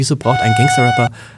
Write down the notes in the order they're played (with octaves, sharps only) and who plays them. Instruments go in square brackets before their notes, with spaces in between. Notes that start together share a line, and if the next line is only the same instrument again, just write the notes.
[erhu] F#5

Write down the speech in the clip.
Wieso braucht ein Gangster-Rapper